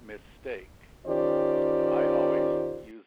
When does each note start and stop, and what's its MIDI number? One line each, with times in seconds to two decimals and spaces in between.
1.06 2.85 51
1.06 2.85 61
1.06 2.85 65
1.06 2.85 67
1.06 2.85 72
1.06 2.85 74